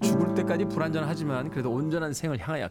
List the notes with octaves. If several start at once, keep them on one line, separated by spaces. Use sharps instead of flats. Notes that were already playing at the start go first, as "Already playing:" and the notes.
A2 G3